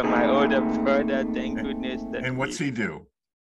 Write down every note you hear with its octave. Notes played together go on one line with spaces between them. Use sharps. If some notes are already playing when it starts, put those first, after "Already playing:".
A3 A#3 C4 D#4 G#4